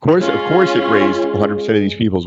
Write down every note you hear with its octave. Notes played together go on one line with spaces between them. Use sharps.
G#3 C#4 F4